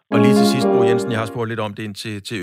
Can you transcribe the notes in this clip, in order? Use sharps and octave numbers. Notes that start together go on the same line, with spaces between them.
G#3 C#4
F4
G3 A#3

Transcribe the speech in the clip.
Og lige til sidst, Bo Jensen, jeg har spurgt lidt om det ind til, til